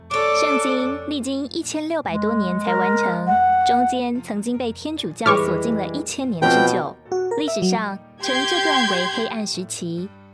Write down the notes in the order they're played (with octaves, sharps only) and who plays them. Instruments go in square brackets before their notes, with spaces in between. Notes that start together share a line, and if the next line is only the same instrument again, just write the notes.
[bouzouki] C#4 D4 [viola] A4 D6
[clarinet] G#3
[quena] A#4
F#5
[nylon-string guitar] E3 G3 G#3 [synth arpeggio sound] C#6 D6 F6
[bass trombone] B2 [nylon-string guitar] F3 C4 B4 [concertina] G5
[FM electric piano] F#4
A#4
E5
F#3
[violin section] G4 C6 G6 G#6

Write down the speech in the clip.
圣经历经一千六百多年才完成，中间曾经被天主教锁禁了一千年之久。历史上称这段为黑暗时期，